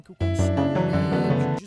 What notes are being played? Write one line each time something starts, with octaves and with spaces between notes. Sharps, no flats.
F#2 E4
F#2 D4
C#3 D4
E3 F#3
F#2 D3
F#2 B3
A3
C#3 B3